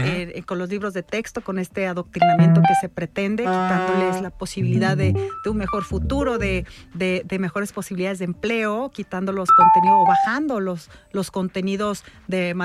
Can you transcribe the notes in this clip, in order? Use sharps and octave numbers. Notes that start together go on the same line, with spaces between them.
F5
E3
G5
F#3
B2
A3
D3
G2
G4
E6
A#1
D6
D#2
C2
A#4
B1
E6
A5
A5
G5